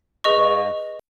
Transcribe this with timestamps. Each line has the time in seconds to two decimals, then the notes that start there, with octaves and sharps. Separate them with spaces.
0.24 G#4 B4 D#5 C#6